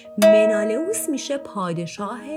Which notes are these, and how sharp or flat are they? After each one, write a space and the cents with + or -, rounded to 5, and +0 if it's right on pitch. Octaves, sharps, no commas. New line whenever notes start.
E4 -35